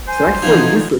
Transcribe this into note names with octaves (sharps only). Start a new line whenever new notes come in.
C5 G#5
D3 E3 F3 D#4 G#6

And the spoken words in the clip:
Será que foi isso?